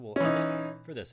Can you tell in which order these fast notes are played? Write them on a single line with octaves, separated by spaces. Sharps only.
C#4 E3 D#4